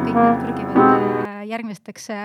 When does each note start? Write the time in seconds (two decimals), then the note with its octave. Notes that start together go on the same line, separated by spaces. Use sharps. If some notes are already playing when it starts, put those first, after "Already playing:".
Already playing: F2 C#3 F#3 B3 E4
0.12 A#3
0.75 B2 G#3 B3 C4 D#4 G4